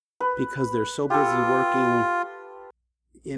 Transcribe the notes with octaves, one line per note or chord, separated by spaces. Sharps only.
B4
F4 G4 A4